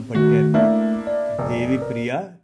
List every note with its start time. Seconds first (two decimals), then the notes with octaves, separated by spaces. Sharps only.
0.15 D#3 A3 F#4
0.54 A3 A#3 D4 E4
1.07 D5
1.39 F1
1.82 A#4